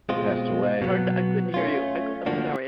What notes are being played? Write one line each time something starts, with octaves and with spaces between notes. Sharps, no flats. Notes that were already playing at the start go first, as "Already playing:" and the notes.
B2 G#3 C4 F4
B2 F#3 B3
A3 C#4 F4
D3 F3 A#3 D4 F#4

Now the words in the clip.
passed away. Pardon, I couldn't hear you. I, am sorry.